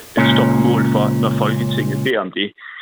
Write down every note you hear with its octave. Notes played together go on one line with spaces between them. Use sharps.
C#2 A#2 C#4